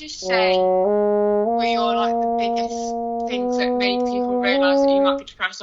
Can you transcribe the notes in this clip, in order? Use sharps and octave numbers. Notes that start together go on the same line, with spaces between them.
F#3
G#3
A#3
A#3
B3
C#4